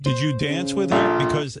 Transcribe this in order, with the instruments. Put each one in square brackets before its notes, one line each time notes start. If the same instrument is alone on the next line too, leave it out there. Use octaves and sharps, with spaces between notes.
[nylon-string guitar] C5
[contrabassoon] C#3
[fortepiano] A#1 A4 [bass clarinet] F4 [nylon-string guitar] E5 F5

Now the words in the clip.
did you dance with her? Because